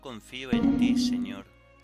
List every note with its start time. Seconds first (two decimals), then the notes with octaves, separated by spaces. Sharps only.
0.53 A#3
0.63 C#4
0.74 B3